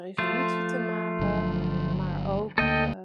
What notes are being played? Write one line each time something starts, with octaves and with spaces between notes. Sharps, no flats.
F3 A3 F4
G1 D3 F#3
D2 A#3 A4 D#5 G5